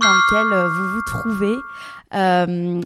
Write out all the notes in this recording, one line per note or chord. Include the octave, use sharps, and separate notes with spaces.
C#6 D6 F6 G6 C7